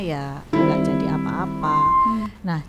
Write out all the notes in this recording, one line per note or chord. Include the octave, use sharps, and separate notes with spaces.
D#3 G3 C4 E4
C6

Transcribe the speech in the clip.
ya enggak jadi apa-apa. Nah,